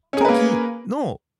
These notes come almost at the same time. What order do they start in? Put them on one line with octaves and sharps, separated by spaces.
C#4 G#4 A#4 B4 A#3